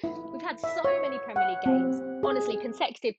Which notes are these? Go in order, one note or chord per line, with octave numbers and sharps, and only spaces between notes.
E4
E5
C#5
F#5
C4
G#4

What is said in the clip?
we've had so many Premier League games, honestly, consecutive.